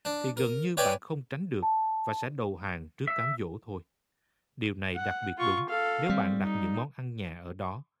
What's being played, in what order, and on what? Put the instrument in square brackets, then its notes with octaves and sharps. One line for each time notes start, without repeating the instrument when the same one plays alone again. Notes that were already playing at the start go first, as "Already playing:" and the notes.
[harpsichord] D4
A#4
B4 C#5 D5 E5 G5 G#5
[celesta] A5
[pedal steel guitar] E5
[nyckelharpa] F#5
F4 C#6
A4 F5
[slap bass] G3 [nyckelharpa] C4
[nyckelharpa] D#4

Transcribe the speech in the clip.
thì gần như bạn không tránh được và sẽ đầu hàng trước cám dỗ thôi. Điều này đặc biệt đúng nếu bạn đặt những món ăn nhà ở đó,